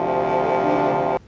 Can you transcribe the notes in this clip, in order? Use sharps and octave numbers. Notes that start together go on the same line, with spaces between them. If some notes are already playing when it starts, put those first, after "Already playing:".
Already playing: D2 C3 F3
D4